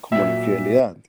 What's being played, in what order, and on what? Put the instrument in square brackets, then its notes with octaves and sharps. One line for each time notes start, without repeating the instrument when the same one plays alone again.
[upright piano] A#2 F#3 E5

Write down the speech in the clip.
como una infidelidad.